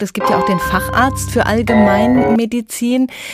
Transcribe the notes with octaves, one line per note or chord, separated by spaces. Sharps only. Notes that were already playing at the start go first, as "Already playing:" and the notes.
G4 C5 G#5 C6
C#2 G2 G6
B2 F5 A#6 B6
D#2 C#3 F#5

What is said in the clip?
Es gibt ja auch den Facharzt für Allgemeinmedizin.